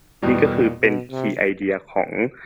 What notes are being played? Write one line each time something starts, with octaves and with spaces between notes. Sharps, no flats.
E2 G#2 B2 G3
A#2
B2
C3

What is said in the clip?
นี่ก็คือเป็นคีย์ไอเดียของ